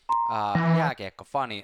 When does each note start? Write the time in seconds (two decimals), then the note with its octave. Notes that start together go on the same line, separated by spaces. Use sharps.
0.09 A#5 C6
0.55 E3 A#6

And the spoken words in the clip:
ää, jääkiekko-fani,